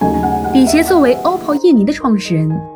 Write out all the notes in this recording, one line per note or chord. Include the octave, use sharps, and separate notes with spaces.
D#2 C#3 F#3 A3 D#4 G#5
F#5
F#5
E5
F#5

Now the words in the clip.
李杰作为 OPPO 印尼的创始人